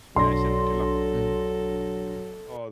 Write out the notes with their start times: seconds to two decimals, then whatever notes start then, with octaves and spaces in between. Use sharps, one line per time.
0.16 B1 F#3 D4 A4 C6 A#6